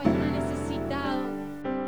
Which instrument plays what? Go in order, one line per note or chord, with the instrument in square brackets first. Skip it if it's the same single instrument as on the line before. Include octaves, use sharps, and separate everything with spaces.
[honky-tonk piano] F1 D3 F#3 C4 E4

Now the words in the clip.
está necesitado.